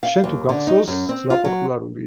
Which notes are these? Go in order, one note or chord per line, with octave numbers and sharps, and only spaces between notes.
F5
D#2
D3
D#4
F#2
C4
F4
F#3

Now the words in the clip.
შენ თუ გახსოვს რა პოპულარული